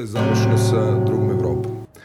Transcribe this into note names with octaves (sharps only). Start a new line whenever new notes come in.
A2 C3 F#3